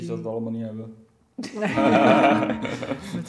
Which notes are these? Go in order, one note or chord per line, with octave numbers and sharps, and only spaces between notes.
A3 D#4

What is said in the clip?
iets dat we allemaal niet hebben. Met